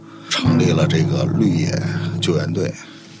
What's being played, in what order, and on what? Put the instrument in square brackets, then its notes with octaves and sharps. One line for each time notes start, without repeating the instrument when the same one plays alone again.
[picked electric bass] G#2 D3 E3 F3